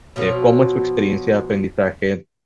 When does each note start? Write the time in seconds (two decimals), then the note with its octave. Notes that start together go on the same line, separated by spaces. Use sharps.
0.16 B2 F3 F#3